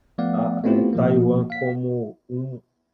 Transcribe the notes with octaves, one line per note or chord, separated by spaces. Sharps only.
F3 A3 B3 D5 F5 F#5
A3 B3 C4 E4 F4 G4
A#2 F3 A#3
F5 B6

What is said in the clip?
a, é, Taiwan como um,